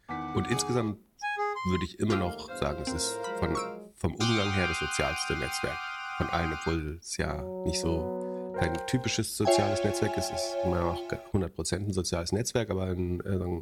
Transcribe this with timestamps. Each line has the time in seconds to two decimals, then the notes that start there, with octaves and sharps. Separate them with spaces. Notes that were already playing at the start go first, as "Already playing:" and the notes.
0.09 E2 D#3 F#5 D6 B6
0.51 G#4
1.23 G#5
1.38 G#4
1.56 C6
2.10 D#2 A3 A#3 F4 G4 F5 E6
2.49 E2 G2 B2 C5 F5
2.87 A2 C4 F4 A#4
3.24 F3 F#3 G#3 B5
3.55 C#6 E6 D7
4.20 F#5 G5 C6 D6 D#6 F6
7.20 F#3
7.83 B3
8.54 A#4 C5 G5
9.45 F4 C#5 E5 G5 G#5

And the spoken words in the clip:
und insgesamt würde ich immer noch sagen, es ist von, vom Umgang her das sozialste Netzwerk von allen, obwohl es ja nicht so kein typisches soziales Netzwerk ist. Es ist meiner Meinung nach 100% ein soziales Netzwerk, aber ein